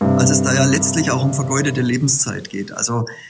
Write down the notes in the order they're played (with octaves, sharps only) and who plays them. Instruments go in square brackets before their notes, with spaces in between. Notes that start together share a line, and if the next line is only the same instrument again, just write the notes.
[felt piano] G2 C3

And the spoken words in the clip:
als es da ja letztlich auch um vergeudete Lebenszeit geht. Also